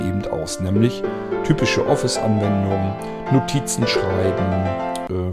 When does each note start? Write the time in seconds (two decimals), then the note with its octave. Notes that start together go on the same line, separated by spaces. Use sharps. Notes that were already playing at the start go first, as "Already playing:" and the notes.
Already playing: D4 F4
0.20 D4
0.48 D4
0.76 G3
1.04 A2 G4
1.31 G3 F4 A4
1.59 C4 A4 C5
1.87 G3 B4 D5
2.15 A3 E5 G5
2.36 E5
2.42 E3 D5 F5
2.70 E3 E5 G5
2.99 A3
3.26 F3 F5 A5
3.54 A3
3.82 A2 B4 D5
3.96 G4
4.10 A3 F4 A4
4.23 C5 E5
4.37 F3 D5 F5
4.51 E5 G5
4.65 C4 E5 G5
4.79 F5 A5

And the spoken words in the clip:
eben aus. Nämlich typische Office-Anwendungen, Notizen schreiben, äh,